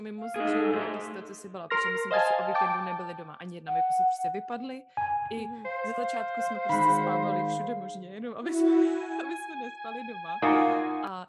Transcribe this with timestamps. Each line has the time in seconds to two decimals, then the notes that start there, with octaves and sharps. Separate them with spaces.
0.18 F5
0.36 D#4 G#4
0.52 A4
0.75 A3 G#4 C5
1.70 A#4 C6 F6 A#6
2.11 C5 D#5 F5 G#5 A5
2.55 G5 A5 D6
3.68 F#5
4.97 G#5
5.65 C5 F5
6.69 D#3 G#3 F#5 B5
8.40 E4 F#4
8.81 G#5
10.42 A#3 D#4 F4 F#4